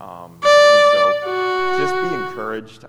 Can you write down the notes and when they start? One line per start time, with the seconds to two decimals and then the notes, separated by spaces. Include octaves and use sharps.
0.44 D5
1.25 F#4